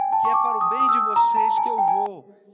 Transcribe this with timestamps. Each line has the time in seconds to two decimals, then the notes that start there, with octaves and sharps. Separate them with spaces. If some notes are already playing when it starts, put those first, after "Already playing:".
Already playing: G5 G#5
0.12 A5
0.25 C#6
0.34 D6
0.61 D#6
0.80 D#6
0.89 E6
1.16 A#5
1.36 A5
1.57 G#5
1.78 G5
1.88 G#5